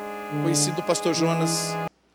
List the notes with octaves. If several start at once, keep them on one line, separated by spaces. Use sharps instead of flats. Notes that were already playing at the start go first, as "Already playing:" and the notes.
Already playing: G#2 G#3 D4 G#4
D3
E3
E3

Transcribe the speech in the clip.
conhecido do pastor Jonas,